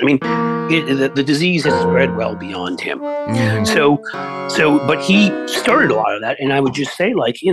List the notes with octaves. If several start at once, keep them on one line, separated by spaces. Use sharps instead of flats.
E3 A#3
F2 A#4 C5 F#6
D4
C4
A3
C#3 F#3 F5 C#6
B3 D#4 F4 F#4
G#2 A#4 C5
E3 G3 A#5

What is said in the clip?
I mean, it, the, the disease has spread well beyond him. Mhm. So, so, but he started a lot of that, and I would just say, like, you